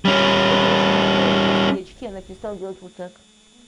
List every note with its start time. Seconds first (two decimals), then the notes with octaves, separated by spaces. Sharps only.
0.05 G3 C#4